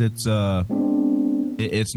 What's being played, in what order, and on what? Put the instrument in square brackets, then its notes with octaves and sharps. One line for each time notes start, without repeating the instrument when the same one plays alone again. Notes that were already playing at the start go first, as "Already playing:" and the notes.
[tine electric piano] A#2
G#3 B3 C4 D4